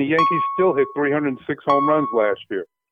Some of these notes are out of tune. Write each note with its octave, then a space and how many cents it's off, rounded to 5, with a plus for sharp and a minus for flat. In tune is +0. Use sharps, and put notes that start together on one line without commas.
C#6 -10
C#6 -10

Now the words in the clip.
the Yankees still hit 306 home runs last year.